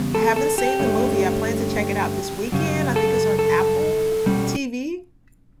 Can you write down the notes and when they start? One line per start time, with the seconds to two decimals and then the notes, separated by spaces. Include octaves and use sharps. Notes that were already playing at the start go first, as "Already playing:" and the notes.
Already playing: E2 C#3 G3 B3
0.15 A4
0.36 A4
0.58 G4
0.79 G2 D3 A3 C#4
2.52 F#2 C#3 G3
2.96 A4
3.39 A4
4.26 B2 G3 C#4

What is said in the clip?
I haven't seen the movie. I plan to check it out this weekend. I think it's on Apple TV.